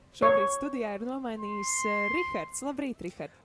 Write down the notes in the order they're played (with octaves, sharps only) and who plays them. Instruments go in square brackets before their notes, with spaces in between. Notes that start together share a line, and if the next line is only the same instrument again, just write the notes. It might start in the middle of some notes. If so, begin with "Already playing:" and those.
[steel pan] C#5
[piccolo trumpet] C6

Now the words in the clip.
šobrīd studijā ir nomainījis uh, Rihards. Labrīt, Rihard!